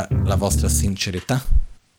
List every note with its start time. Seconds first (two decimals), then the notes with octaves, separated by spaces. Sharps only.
0.11 E2 G2 C3
0.50 D2 A#2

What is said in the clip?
la vostra sincerità.